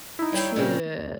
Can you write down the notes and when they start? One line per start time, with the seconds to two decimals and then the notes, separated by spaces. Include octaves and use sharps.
0.19 D#4 E4
0.32 G3 C#5 G5
0.56 A#2 C#3 C4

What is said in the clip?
去